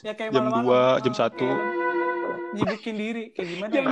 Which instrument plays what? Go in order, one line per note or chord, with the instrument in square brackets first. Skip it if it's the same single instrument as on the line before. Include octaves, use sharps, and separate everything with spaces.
[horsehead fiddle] F4 B4